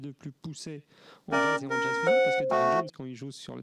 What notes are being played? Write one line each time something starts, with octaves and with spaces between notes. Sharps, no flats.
C#4 A#4 D5
A#4
C5 F#5
A3 F#4 G5